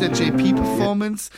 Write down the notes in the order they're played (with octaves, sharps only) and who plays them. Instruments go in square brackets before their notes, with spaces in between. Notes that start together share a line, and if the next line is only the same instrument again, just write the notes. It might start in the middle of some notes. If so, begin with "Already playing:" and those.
Already playing: [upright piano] C3 G3 D4 F4
[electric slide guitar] A#2 A#3
C3 C4
A2 A3